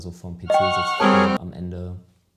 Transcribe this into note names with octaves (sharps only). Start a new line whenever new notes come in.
D#5 F#5 G5 C#6 F6
G3 C4 G#4 A#4 C#5 A5